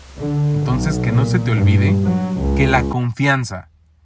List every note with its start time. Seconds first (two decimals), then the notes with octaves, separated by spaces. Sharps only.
0.19 D3
0.67 B1
1.07 A#2
1.55 G2
2.03 F#3
2.38 C#2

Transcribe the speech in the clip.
Entonces que no se te olvide que la confianza,